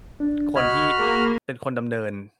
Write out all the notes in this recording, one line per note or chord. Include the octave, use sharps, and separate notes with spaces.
D4
C#2 F#4 D#5 B5 F6 G#6
A#3 G#4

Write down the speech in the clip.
คนที่เป็นคนดำเนิน